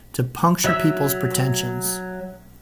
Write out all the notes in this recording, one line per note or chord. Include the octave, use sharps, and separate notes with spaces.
F#3 E5 E6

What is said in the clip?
to puncture people's pretensions.